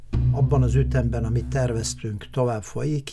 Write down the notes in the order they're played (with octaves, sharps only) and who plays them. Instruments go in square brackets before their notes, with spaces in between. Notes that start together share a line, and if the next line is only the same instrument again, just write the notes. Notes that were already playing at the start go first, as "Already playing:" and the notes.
[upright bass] C2 B2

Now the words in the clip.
abban az ütemben, amit terveztünk, tovább folyik.